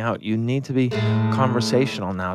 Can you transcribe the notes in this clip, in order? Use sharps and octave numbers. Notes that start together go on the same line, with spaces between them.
A2 G#3 A3